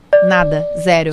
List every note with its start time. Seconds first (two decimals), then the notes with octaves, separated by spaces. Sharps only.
0.13 D5